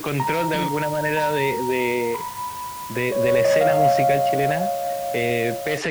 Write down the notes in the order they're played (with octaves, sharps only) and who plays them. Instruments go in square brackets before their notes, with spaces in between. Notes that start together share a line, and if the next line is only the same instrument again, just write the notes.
[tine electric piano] A#5
A#5
B5
C#5
C#5
D#5
F5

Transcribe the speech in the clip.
control de mm. alguna manera de, de, la escena musical chilena, eh, pese